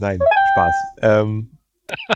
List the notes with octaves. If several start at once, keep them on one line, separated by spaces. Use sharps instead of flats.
C#5
E5
G#5
G5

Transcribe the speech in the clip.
Nein, Spaß. Ähm,